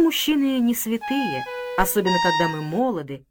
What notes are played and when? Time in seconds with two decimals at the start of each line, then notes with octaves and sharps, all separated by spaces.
1.02 G#5
1.46 B4
2.07 A#5